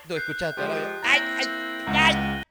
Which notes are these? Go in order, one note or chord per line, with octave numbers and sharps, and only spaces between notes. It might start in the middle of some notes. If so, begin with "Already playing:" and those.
F#6 G6 C7
F3 G#3 G4
A#3 C4 E4 A#5 A6 A#6 F#7
C#2 F#5 A#5
D#7 G7